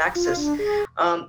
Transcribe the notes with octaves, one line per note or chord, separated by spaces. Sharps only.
F4
D4
G#4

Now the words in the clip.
access. Um,